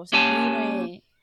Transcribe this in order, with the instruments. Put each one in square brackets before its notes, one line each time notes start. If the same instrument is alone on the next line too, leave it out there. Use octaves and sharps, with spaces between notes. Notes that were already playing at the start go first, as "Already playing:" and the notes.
[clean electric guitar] A#3 C#4 G4 C#5 G#5 A5